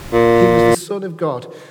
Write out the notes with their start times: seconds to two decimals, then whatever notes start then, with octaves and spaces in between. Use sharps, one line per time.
0.13 A#2